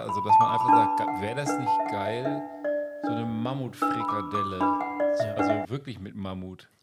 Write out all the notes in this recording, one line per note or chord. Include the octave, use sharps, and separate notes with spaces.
B5
A5
D6
B5
B5
D4 B4 A5
F#5
D4 B4 F#5
A5
E5
F#5
E5
D4 B4 E5
D5
D4 B4
D4 B4 E6
B5
D6
D6
D4 B4 B5
F#5
D5
E5
D4 B4 F#5
E5